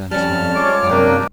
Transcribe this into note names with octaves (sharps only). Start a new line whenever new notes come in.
F2 G3 C#4 A5 F6
G#3 F4 C#5 D6
F#2 C3 A#3 D4 A#4 G5